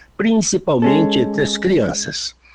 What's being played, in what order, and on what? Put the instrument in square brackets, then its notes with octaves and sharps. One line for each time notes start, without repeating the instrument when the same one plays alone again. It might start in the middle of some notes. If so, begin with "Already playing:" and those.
[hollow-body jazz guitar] G#3 C#4 A4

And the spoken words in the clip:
principalmente entre as crianças.